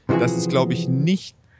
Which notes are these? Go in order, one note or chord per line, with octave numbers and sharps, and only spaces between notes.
C3 E3 F3 F#4 G#4